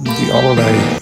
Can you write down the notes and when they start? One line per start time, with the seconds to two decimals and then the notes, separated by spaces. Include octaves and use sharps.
0.06 A3 G4 A4 D6
0.57 E3 A#3 B3 D#4 G#4 B4
0.74 D2 F#3 D#4 E4